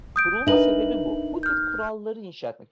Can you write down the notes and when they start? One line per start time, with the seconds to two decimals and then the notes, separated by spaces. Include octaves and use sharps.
0.16 D#6 G6 D7
0.47 D4 D#4 A#4 B4 E5 F#7
1.43 F6 G6